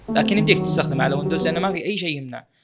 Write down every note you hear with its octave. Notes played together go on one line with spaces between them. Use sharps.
A3
C4
D#3
F#3
D#3
D#3
F#3
G4
F#3
B3
G4